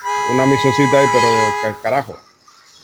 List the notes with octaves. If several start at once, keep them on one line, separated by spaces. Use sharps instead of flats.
G#4 B5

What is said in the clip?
una misioncita ahí, pero ca- carajo.